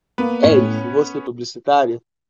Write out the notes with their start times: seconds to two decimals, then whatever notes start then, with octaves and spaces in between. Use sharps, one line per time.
0.18 A#3 B3 B4
0.43 A2 C#4 C#5